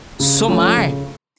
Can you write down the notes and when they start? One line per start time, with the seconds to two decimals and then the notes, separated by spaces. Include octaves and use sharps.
0.20 C#3
0.48 F3 A3 C#4
0.77 C#3